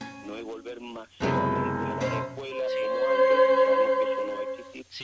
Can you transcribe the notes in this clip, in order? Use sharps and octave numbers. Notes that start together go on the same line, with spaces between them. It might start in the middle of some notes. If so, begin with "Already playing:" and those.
C#4
F#1 C3 E3 F#3 G#3 B3
B2 C#4 C5
C#4 C5